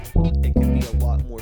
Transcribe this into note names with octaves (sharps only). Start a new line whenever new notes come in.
F1 E3
C#2
C#2 F#3 G#3 B3
C#2